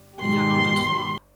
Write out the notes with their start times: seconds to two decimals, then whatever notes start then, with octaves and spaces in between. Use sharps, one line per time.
0.18 G#2 B2 D#3 G4 C6